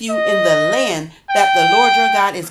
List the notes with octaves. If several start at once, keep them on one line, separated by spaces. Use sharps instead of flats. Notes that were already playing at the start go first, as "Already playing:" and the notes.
D#5
G5